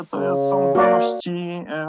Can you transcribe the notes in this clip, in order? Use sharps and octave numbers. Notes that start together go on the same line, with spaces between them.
C#3
A#3 F#4 D5